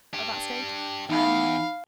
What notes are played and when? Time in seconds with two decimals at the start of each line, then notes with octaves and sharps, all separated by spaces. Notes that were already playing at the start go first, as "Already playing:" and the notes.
0.13 D4 G4
1.09 E2 D#4 F5 B5